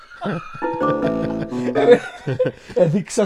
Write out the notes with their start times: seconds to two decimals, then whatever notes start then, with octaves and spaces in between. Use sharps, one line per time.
0.62 D#4 E4 B4
0.81 D2 C5 D6
1.02 A1 B4 E5
1.51 B2
1.75 C#3 A4 D#5 F5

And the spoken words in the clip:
Έδειξα